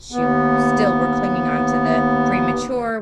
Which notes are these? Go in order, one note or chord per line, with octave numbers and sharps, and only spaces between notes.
D#2 B3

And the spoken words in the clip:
she still were clinging on to the premature.